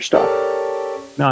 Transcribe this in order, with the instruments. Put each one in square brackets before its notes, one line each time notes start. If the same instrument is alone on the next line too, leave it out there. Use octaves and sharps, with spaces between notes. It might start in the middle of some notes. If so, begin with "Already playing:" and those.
[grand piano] C#4 G4 A4 A#4 D5 A5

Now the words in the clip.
stuff. No,